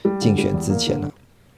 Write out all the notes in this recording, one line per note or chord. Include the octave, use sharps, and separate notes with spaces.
G3
D3
G3
E2
A#3
D3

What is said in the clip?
竞选之前呢，